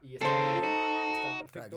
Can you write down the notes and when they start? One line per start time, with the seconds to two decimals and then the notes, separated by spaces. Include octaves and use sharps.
0.21 C#3 A#3 C4 A4 C5 A5
0.64 D#4 F#4